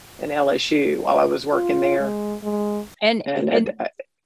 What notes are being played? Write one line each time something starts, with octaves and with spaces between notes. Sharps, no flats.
F4
G#3
G#3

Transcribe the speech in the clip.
and LSU while I was working there. And, and, and uh,